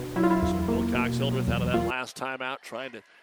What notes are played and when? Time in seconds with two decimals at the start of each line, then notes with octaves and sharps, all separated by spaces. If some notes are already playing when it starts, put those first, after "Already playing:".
Already playing: B2 D4
0.16 F#3 E4
0.23 F4
0.30 E4
0.42 E2
0.68 A#3
0.95 B2
1.22 F#3
1.47 E2
1.74 A#3 F4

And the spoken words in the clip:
So Wilcox Hildreth out of that last timeout trying to